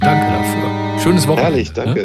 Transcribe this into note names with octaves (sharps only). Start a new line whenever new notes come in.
G#2 G3 G#3 D#4 F#5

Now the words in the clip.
Danke dafür. Schönes Wochenende. Herrlich, danke.